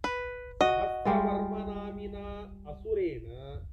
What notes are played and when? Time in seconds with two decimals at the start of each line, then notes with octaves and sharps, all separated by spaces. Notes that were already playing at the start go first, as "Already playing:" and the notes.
0.04 B4
0.61 F#4 D#5
1.05 G3 G#3 F4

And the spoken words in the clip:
ಸಹಸ್ರವರ್ಮನಾಮಿನ ಅಸುರೇಣ